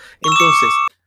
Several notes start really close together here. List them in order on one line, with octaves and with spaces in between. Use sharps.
C#6 E6 E7 D6 C#7